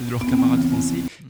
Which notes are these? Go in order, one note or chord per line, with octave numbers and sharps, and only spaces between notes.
B3
E2 C4
E3
C#3
E2